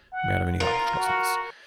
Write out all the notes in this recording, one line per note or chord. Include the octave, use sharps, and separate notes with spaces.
F#5
F4 A#4
F#4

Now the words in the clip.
mehr oder weniger abgeschlossen ist.